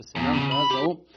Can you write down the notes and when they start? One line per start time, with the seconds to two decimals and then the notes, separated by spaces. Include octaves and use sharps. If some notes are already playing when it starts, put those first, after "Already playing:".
0.16 E2
0.34 C#3
0.52 B5
0.71 G4